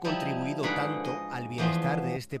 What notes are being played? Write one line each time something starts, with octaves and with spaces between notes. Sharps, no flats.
F3 G3 D#4 E4
G#2 D3 G#4 B4 B5
D#5
E2 F3 B3 C6